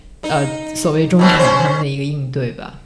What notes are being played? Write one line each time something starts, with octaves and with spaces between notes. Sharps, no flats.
D#4
D#2 B2 C4
C#4 C5